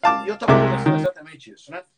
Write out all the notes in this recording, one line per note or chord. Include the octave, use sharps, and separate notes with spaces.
F5 A5 D6
C2 C3 G#3 E5 D6
D#3